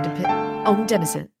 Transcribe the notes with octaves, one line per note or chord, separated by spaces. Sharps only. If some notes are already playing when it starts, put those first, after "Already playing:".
Already playing: D3 F5
G5
A3 A5
A3 G5